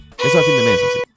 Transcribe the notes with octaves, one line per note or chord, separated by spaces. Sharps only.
B4 C#6